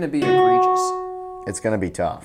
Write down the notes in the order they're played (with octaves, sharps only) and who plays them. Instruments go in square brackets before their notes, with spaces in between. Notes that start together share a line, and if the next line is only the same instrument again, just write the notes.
[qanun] F#4 C#6